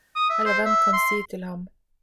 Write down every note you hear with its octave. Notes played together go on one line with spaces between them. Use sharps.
D#6
E5
C5
E5
C6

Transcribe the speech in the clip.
eller hvem kan si til ham,